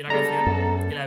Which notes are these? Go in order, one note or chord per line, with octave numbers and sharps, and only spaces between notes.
G3 G#3 B3 D4 A4 A#5
F#2